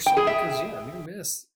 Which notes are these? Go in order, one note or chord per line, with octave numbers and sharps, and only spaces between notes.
G5
G#4
E5